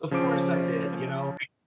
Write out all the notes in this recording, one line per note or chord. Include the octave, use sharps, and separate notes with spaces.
C#3 F3 C#4 C5 D6 D7